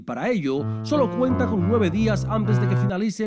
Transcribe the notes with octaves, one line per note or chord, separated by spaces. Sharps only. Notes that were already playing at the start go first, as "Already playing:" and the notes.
A2
F3
F#2
G2
C2
B2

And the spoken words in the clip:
para ello solo cuenta con nueve días antes de que finalice